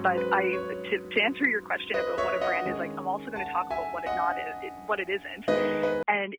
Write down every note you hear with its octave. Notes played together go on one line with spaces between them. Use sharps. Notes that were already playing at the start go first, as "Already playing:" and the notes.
Already playing: G#2 F#3 C#4
B4
C#5
B4 D#5
C#5 E5
D#5 F#5
D#3 G#3 C#4
F#5 A5
E5 G#5
D#5 F#5
D#3 G#3 B3 D#4 B4 D#5
B4 D#5